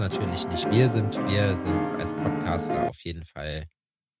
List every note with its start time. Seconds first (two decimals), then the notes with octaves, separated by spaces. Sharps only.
0.11 C2 C3 F3 A#3 G4
0.54 F4
0.62 D#2 D3 G3 C4 G4
1.14 C2 C3 G3 C4 D#4
1.65 G2 D#3 A#3 D#4 G#4
2.17 D#2 D3 G#3
2.69 A#2 F3 A#3 F4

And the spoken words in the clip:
natürlich nicht. Wir sind, wir sind als Podcaster auf jeden Fall,